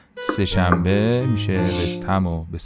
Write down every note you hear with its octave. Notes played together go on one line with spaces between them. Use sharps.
B4
F#2 A#4
F#4
G#2 D#4
F3 D4